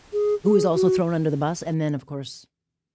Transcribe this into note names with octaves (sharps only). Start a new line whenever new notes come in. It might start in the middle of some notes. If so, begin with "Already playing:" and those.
G#4
G#4
F#4